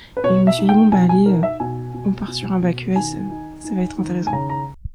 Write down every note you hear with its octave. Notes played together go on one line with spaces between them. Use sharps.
B4
B2 C#5
E5
D#4
G5
B2 G#5
G#5
D#4 A#4
E5
B2 G#5
B2
B2
B2
D#3 G#5
D#4
D#4
D#3
G#5
C#3 A#5
A#5